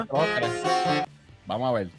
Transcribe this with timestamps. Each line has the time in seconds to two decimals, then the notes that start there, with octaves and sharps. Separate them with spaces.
0.15 F3 G#3
0.43 F4
0.64 C4 F4 F#4
0.85 D3 F3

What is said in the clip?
los Óscares. Vamos a ver.